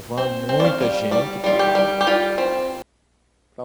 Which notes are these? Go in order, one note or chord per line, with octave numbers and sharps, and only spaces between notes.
C4
C4
D5
F5
G3
G3 D5
G3 F4
G4
G3
G4
G3 F4
C4